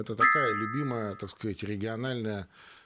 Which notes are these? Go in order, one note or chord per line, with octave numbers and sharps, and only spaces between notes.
D#6 E6 G#6 A6 B6 C7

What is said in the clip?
Это такая любимая, так сказать, региональная